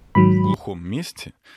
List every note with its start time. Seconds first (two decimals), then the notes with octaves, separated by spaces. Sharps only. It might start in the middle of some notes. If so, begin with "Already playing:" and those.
0.15 G#2 D#3 F#3 B5